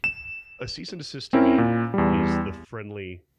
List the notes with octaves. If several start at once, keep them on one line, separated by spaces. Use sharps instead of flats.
E7
C4 C#4 E4 A#4
A#2
E2 G3